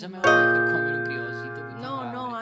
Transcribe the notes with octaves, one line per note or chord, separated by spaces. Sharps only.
A#2 F4 G#4 C#5 D#5 G6